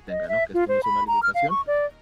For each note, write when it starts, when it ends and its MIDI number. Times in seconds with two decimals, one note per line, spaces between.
0.10 0.28 75
0.28 0.44 76
0.54 0.64 65
0.69 0.81 72
0.83 1.03 83
1.07 1.20 82
1.23 1.30 89
1.35 1.49 77
1.50 1.61 85
1.67 1.86 74